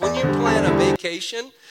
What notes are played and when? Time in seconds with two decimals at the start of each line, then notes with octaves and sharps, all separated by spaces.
0.02 E2 D5
0.16 C5
0.23 D3
0.28 G3
0.45 E2 A4
0.56 D4
0.67 D3 G3 E4
0.78 G4